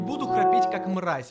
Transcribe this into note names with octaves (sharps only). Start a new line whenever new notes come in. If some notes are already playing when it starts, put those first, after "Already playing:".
Already playing: A2 F#3
F#4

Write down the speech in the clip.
буду храпеть как мразь